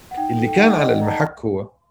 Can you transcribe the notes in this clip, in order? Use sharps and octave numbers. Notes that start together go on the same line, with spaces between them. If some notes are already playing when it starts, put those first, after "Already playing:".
F#5
D#4 G5
A4
G5
D#4 F#5
D5 D#5
D#4 A#5
A5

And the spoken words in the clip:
اللي كان على المحك هو